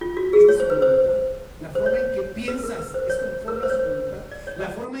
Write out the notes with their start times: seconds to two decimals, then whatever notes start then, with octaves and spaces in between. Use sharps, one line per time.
0.01 F4
0.17 F#4
0.33 G#4
0.49 C#5
0.60 C5
0.70 B4
0.82 C5
1.75 C5
1.86 C#5
2.48 B4
2.64 A#4
2.79 B4
2.94 C5
3.10 C#5
3.48 A#4
3.56 B4
3.63 C5
3.70 C#5
4.31 D5
4.47 C#5
4.62 D5